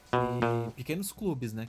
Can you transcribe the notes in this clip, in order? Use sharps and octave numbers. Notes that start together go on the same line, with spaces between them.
B2
A#2